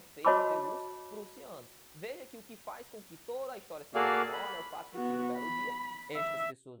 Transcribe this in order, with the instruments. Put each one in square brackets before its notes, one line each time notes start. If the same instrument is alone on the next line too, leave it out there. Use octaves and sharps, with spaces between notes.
[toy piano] F#4 C#5 D#5 A5 B5 D6
[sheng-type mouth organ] A#3 F#4 G#4 A4 D5 F5
B5
[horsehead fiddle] B3 F#4
B5
E5